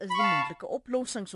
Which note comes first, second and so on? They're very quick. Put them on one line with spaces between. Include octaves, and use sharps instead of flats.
B5 C#6 F5 A5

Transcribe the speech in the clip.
is die moontlike oplossings?